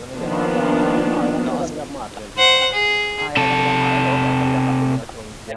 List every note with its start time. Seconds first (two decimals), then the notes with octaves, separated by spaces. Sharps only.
0.14 D#3 F3 A#3 B3 D4 F4
2.37 C5 F#5
2.73 G#4
3.37 C3 A4